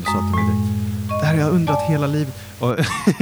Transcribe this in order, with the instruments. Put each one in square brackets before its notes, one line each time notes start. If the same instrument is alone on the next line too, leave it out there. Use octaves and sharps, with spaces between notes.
[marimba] F#2 G#3 D#6
A2 G#3
D#5 C#6
D5 G#5 A5 D6